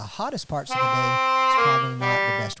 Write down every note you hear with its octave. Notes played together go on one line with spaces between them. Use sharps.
C4
C4
A#3
G3